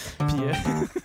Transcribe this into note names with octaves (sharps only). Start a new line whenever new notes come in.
D3
C3
G5
D#2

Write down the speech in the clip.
Puis. euh,